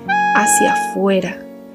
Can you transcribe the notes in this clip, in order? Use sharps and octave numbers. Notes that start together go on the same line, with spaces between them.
G5
G#5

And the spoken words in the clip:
hacia afuera,